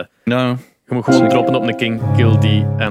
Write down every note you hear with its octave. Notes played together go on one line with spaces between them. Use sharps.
C4 E4 F5
G#2 C#3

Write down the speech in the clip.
Ja, je moet gewoon droppen op een king, kill die en